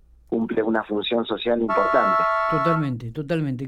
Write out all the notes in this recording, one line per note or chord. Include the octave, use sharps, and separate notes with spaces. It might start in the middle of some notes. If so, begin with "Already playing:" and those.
E5 A5 C#6 E6 F6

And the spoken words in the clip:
cumple una función social importante. Totalmente, totalmente.